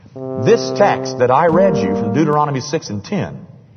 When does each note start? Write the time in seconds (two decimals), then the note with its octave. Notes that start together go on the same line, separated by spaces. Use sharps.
0.17 C3
1.49 G3 A#3 A#4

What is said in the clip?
This text that I read you from Deuteronomy 6 and 10